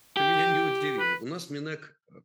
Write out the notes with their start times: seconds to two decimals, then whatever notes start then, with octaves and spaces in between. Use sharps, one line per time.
0.17 G4 G5
0.99 B4